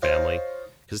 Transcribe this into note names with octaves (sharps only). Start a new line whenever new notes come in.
F4 C5 C#5 D#5 F5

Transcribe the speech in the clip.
family, because